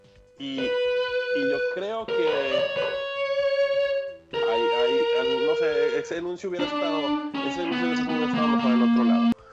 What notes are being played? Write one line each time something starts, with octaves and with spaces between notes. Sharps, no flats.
B4
A#4
B4
C#5
D5
C#5
B4
C#5
A#4
D4
C#4
B3
B3
A#3
A#3